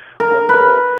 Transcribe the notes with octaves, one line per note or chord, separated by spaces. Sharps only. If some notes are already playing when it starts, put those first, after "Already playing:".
A#4
B4